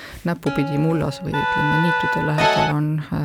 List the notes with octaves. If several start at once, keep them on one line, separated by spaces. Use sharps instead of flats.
C#4
B4 A5
F#3 A3 A4 D#5 F#5 G#5